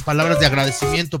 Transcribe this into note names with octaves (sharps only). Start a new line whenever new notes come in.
D4 C5 D5 E5
C#3 G3 G#3 C#4
F4 F#4
F4 F#4 G#4 F#5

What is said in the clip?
palabras de agradecimiento